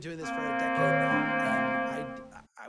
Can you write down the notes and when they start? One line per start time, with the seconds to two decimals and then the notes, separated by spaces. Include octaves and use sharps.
0.23 A#3 C4
0.77 D#3 C#5
1.10 A3 D4
1.45 A3 E5